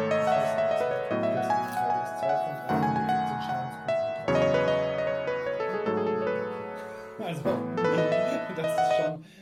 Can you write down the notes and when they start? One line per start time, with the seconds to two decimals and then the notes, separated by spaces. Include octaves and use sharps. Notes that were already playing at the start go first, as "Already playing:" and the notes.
Already playing: G#2 D#3 A3 A4 C#5
0.11 D#5
0.27 F#5
0.32 E5
0.45 E5
0.58 E5
0.71 D#5
0.81 B4
0.91 C#5
1.11 A2 F#3 B3 D#5
1.23 E5
1.37 F#5
1.50 G#5
1.77 F#5
1.90 G#5
2.23 E5
2.29 F#5
2.69 F#2 D#3 A3 F#5
2.83 G#5
2.96 G#5
3.09 F#5
3.49 F#5
3.88 E5
4.28 E2 C#3 F#3 C#5
4.35 D#5
4.42 C#5
4.54 B4
4.68 D#5
4.98 D#5
5.07 C#5
5.27 B4
5.46 C#5
5.60 A4
5.74 G#4
5.86 G#2 F#3 A3 A4
5.97 G#4
6.06 A4
6.22 C#5
6.27 B4
7.45 A2 E3 B3
7.77 A4
7.84 B4
7.98 D#5
8.12 E5
8.64 D#5
8.78 F#5
8.91 D#5